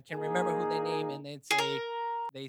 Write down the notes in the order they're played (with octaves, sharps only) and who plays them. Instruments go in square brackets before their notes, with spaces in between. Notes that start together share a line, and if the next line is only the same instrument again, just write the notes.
[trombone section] A#2 A#3 D#4 G#4
[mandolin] G#4
A#4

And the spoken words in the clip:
can remember who they name, and they say they